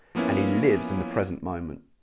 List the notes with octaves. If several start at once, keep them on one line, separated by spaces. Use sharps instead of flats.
F3 A#3 B3 C#4 E4